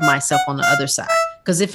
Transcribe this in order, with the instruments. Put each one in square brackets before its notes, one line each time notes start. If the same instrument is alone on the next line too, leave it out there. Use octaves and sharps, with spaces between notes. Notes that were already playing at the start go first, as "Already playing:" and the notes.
[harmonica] F5
F#5
F5
E5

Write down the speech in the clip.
myself on the other side. Because if